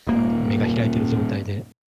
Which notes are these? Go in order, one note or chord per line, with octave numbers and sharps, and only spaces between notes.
D#1 A#3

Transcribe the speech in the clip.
目が開いてる状態で